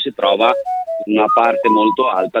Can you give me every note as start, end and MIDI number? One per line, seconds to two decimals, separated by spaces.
0.22 0.34 72
0.40 0.61 73
0.65 0.82 78
0.87 1.03 76
1.13 1.25 73
1.28 1.37 87
1.44 1.64 73
1.64 1.93 83
1.98 2.10 84
2.15 2.24 76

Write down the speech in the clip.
si trova in una parte molto alta